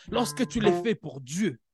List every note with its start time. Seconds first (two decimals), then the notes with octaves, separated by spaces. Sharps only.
0.08 F3
0.14 D3
0.55 D3
0.64 F3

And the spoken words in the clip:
Lorsque tu l'es fait pour Dieu,